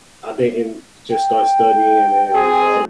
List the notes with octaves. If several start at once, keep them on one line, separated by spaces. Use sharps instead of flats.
G5
C4 G#4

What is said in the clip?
I didn't just start studying, and all of